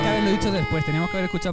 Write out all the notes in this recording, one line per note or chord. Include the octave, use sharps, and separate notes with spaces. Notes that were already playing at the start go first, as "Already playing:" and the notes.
Already playing: G#2 E3 A4
G#4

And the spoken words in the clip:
que haberlo dicho después, teníamos que haber escuchado